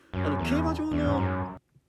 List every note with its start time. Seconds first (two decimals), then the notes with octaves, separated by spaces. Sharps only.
0.14 F#2
0.39 E2
0.91 E2
1.06 G#2
1.17 F#2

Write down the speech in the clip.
あの競馬場の